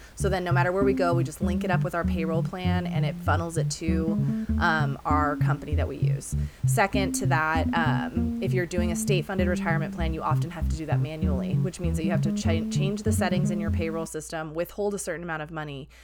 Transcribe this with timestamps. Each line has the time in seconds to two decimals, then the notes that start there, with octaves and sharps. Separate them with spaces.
0.20 D2
0.51 C3
0.81 D2 C4
1.12 C3
1.42 D#2 G3
1.73 D3
2.03 D#2 F#3
2.34 D3
2.65 F#2 F3
2.96 D3
3.26 F#2
3.57 D3
3.87 D#2 F#3
4.08 G#3
4.18 C#3
4.28 A3
4.49 D#2 A3
4.80 C#3
5.10 E2 C#4
5.40 C#3
5.72 E2
6.02 C#3
6.32 D2
6.64 C3
6.94 D2 C4
7.25 C3
7.55 E2 C4
7.66 B3
7.77 A#3
7.86 C3 B3
8.16 E2 A#3
8.47 C3
8.77 D#2 A3
9.08 D3
9.38 D#2 G3
9.70 D3
9.99 C2
10.31 C3
10.61 C2
10.92 C3
11.22 D#2 F#3
11.53 C#3
11.84 D#2 E3
12.04 G3
12.14 C#3
12.25 G#3
12.45 F#2 A3
12.75 D3
13.06 F#2 A3
13.18 G#3
13.31 G3
13.36 D3
13.43 G#3
13.67 F2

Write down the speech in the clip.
So then, no matter where we go, we just link it up with our payroll plan and it funnels it to um, our company that we use. Second to that, um, if you're doing a state funded retirement plan, you often have to do that manually, which means that you have to ch- change the settings in your payroll system, withhold a certain amount of money,